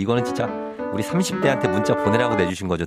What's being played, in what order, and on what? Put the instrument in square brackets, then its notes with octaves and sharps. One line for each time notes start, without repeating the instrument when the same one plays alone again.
[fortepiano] B3 [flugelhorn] F#4
[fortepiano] C#4
B3
[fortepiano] A3 [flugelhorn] D4
[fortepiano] B3 [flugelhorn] D4
[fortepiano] B3
F#3
[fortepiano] G#3 [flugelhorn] D4
[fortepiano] F#4
A4
A4
B4
G#4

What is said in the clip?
이거는 진짜 우리 30대한테 문자 보내라고 내주신 거죠.